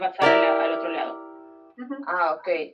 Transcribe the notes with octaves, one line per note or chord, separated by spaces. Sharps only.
E4 G4 A#4 D5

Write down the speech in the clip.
pasar al otro lado. Ah, ok.